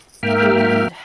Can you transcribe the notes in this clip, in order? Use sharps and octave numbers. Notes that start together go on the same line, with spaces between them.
G#2 A#3 A#4 E5 G5 F6